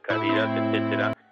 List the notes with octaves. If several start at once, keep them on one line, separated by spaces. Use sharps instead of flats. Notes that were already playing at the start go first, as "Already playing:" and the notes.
A2 E4
C4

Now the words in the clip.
caridad, etcétera,